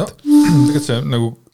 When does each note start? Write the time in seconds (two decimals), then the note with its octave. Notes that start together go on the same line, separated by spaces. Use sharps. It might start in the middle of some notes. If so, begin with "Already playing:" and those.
0.25 D4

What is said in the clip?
no tegelikult see nagu,